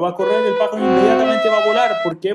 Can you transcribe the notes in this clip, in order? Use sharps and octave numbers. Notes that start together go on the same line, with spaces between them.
B4
C4 F#4
E5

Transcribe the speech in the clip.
Va a correr, el pájaro inmediatamente va a volar. ¿Por qué?